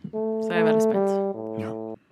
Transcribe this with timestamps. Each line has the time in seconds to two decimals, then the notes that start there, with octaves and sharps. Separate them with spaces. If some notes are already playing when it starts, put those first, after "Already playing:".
0.14 A3
0.54 A3
0.94 G3
1.34 A2